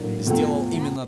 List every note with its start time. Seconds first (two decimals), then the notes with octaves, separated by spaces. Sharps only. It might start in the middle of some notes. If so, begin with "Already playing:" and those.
Already playing: A2 F#3 A#3 D4
0.26 E2 C3 F3 A3 C4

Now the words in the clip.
сделал именно